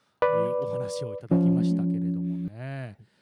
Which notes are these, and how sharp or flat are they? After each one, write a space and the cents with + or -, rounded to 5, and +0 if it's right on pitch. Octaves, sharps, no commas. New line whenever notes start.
B4 +0 D5 +0
F3 +0 C#4 +20